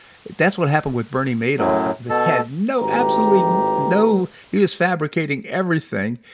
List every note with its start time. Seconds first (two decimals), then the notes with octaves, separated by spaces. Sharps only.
1.58 F#2 A2 F#3
2.09 B2 A4
2.79 G#1 A2 G4 B4 A#5